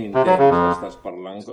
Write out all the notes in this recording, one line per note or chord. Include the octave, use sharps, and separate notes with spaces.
C3
F#3
C#3
F2